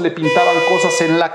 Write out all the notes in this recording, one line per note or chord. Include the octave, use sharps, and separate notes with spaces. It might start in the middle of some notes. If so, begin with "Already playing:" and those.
B4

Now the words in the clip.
le pintaban cosas en la